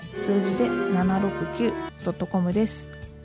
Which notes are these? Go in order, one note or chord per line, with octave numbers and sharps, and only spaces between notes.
F3 G#3 B3 F#4 G#4
F4 G4
D#4 F4
E4 F#4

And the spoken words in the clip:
数字で 769.com です。